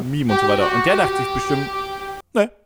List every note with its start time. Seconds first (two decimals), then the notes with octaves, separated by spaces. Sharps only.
0.29 G4
0.59 F#4
0.88 G4
1.46 G4
1.75 G4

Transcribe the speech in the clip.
Meme und so weiter. Und der dachte sich bestimmt, ne.